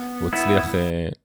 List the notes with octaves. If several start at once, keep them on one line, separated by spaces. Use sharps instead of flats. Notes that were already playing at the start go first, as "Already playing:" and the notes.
Already playing: B3
B3 E4